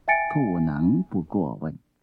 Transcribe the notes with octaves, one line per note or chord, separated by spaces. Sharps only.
E5 G5 G#5 A6 C#7 D7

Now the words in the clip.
不能不过问。